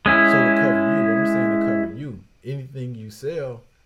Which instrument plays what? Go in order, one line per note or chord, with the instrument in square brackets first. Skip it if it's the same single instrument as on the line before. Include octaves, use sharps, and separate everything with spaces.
[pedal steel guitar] G#3 C#4 E4